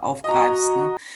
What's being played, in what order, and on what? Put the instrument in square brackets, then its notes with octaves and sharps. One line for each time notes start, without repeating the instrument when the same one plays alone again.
[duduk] F#4 [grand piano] D#5 A#5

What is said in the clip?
aufgreifst. Ne?